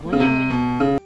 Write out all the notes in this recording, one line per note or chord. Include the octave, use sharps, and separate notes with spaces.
C#3
C3
B2
C#3